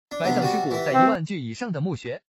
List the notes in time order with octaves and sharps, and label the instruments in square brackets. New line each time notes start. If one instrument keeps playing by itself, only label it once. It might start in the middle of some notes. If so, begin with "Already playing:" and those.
[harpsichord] D4
C3 B3 D4
G3 F#4
E3 E4
[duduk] C4